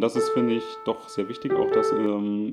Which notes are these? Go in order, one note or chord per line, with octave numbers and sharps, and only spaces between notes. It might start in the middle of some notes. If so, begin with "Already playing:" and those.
A4
G4
A4